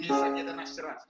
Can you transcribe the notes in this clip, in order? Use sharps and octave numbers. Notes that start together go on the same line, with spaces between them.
C#4 F4 G#4